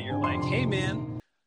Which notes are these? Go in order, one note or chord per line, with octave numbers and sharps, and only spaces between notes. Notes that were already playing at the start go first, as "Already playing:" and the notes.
Already playing: G#1 G#3 G5
D3 G#5
F2 C6
C3
F2
D#3
A#1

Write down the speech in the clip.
You're like, "Hey, man,